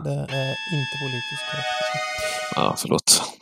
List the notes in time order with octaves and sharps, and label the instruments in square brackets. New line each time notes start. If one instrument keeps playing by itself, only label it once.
[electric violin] A5 G#6
[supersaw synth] D#5 F#5
[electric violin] D#6 C7